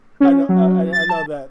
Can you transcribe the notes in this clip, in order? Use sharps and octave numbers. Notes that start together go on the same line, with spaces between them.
C#4
F#3
A6
A5